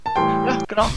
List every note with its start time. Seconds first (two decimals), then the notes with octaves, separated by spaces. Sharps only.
0.06 A5
0.16 A2 E3 G3 G5 C6